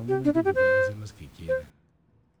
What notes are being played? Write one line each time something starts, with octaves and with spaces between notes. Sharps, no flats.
G4
D4
E4
G4
C5
C5